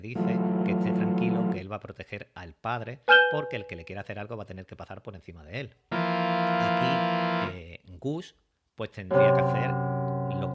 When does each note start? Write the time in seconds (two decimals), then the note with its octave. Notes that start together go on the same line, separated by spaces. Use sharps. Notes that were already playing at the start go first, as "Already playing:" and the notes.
0.15 E3 F#3 A3 F4
3.08 B4 G#5 F6 G6 E7 G7
5.92 E3 F3 A#3
9.10 F#2 C3